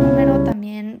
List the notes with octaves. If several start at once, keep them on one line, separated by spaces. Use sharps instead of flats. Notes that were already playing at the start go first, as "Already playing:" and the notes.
Already playing: C#2 B2 C#4 E4
G3